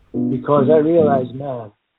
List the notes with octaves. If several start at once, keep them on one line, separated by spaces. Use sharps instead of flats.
B2 B3 D4 F4
B2 G#3 B3
A2 F3 B3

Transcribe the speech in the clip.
because I realized, man,